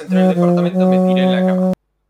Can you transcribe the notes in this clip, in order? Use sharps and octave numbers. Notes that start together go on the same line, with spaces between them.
F#3
F3
F#3